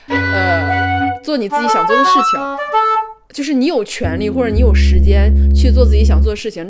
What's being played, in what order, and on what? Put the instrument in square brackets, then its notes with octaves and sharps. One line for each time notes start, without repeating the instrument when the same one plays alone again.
[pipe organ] F#2 [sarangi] B4
[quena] F#5
[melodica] D4
A4
C#5
F#4
E6
C#4
D5
A4
[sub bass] F2
C#2